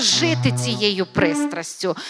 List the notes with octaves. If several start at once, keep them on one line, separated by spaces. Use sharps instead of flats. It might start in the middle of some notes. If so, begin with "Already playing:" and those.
B2
D4